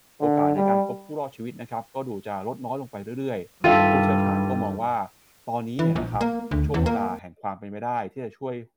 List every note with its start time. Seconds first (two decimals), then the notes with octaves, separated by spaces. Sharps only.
0.20 D3
0.56 G3
3.64 G2 D#3 F4 A4 E5 G5 A6 D#7
5.79 E3
5.95 A#1
6.21 A#3
6.51 D2
6.74 E2
6.86 A#3